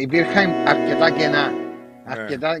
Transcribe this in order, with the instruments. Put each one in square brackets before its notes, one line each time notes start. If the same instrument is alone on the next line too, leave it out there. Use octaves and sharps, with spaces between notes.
[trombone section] C2 E4 [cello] B2 C#4 [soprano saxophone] F#4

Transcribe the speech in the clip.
υπήρχαν αρκετά κενά. Ναι. Αρκετά